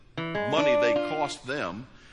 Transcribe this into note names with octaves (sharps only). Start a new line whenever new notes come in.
E3
G#3
D4
F4